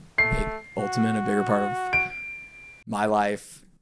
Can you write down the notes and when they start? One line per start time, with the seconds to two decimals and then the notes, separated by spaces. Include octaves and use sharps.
0.18 A3 C7
0.78 F#4
1.93 D7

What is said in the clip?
make ultimate a bigger part of my life.